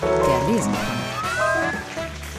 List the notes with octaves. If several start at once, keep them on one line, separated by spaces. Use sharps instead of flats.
E3 F#3 A4 A#4 C#5 E5
C#5 D5 A#5 C6
G#2 C#6
D#7
D#5 E5 C6 D#6
E4 F#5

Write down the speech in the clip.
der lesen kann.